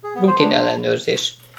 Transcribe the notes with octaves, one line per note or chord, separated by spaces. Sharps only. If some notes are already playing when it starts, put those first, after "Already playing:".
G#4
B3
C5
D4